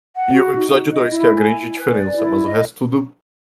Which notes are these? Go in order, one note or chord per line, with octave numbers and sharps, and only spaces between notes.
F#5
F#4
D#4
D#5
E4
G#5
B4
D5
E4
D#5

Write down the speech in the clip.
E o episódio 2, que é a grande diferença. Mas o resto tudo